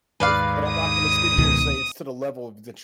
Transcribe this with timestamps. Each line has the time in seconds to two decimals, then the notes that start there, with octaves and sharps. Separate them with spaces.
0.20 D#2 G#2 B4 D5 F5
0.72 D#6 D#7
1.38 C#2 B2 D#3